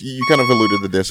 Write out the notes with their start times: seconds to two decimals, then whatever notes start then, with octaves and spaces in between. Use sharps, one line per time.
0.22 C#6